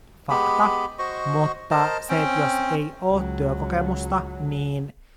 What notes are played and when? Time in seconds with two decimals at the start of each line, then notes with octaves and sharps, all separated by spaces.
0.30 G#3 B3 G4 B5
0.99 F#4 C5 D#5 C#6
1.71 A#4 C5 D#5 A5
2.09 C4 C#4 G5
3.11 C#2 F#3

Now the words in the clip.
fakta, mutta se, että jos ei ole työkokemusta, niin